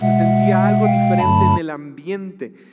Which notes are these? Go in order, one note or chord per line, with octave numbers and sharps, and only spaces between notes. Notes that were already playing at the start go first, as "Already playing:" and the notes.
Already playing: B2 G#3 E5 F#5
F5 G5
G2 D3 F#3 A3 A5 B5